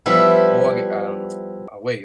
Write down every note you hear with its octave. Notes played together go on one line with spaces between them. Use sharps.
F3 G3 B3 E4 B4